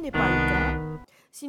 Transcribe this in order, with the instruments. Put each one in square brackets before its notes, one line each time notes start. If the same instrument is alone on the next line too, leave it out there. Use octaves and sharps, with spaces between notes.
[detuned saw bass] C2 [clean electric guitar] D#3 [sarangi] B3 [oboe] D4